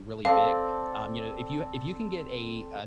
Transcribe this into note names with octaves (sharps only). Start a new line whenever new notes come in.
C4 A4 D5 F5